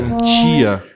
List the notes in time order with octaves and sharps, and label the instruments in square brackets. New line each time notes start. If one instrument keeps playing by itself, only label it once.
[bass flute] A#3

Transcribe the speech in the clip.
falam tia,